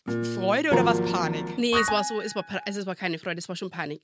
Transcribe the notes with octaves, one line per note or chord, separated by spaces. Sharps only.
A#2
G#1 F3 F#3 A#3 A#5
C#6 D#6 F#6 A#6
G#5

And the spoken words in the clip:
Freude oder war es Panik? Nee, es war so, es war, also es war keine Freude, es war schon Panik.